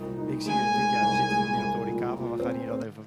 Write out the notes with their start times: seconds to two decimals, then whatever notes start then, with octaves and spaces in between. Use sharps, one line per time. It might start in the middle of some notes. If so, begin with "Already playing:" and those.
Already playing: C2 A#2 D#4
0.18 D#4
0.46 G#3 G#5
0.74 G#3
1.01 C2
1.29 G#3
1.57 C2
1.85 A#2
2.12 A#2
2.40 C4
2.68 C4